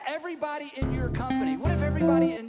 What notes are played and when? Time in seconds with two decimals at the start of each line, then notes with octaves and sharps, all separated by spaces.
0.82 D1 C#2
1.30 C4
1.65 E2 C3 G3
2.00 F3 E4